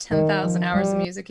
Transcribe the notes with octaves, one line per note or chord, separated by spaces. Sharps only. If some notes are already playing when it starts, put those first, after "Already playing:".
D#3
F3
G3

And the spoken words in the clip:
ten thousand hours of music